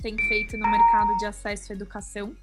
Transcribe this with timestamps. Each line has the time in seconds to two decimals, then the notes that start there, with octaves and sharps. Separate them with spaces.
0.18 D7
0.64 A#5